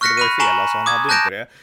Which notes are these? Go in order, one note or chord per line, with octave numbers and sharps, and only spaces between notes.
C#6 F6 F#6 A#6 B6 C#7
B5 F#6 D#7
G#5 A#5 C#6 E7 F#7
D6 D#6 G#6
A5 F#6 G6 A#6 D7 E7